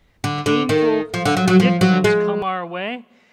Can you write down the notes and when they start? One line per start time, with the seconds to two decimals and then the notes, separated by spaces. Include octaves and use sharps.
0.24 D3
0.46 D3
0.69 D#3
1.14 F3
1.25 D3
1.37 F#3
1.48 F#3
1.60 F3
1.81 F#3
2.04 G#3